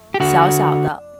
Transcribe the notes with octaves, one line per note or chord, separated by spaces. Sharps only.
G4
D3 F#4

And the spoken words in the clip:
小小的，